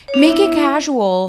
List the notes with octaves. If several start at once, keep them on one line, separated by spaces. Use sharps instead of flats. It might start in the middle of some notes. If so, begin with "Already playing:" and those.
C#5
D4
B3
E5
E4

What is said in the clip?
Make it casual.